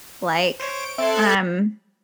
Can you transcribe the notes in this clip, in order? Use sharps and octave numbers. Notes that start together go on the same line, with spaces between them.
C5 C#5 D7
C4 A4 E5 A5 C6 F#6 G#6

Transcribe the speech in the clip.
like um